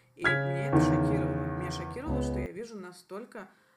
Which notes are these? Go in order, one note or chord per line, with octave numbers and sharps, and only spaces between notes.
C#3 F6 G#6 B6
E2 D#3
C#2 B3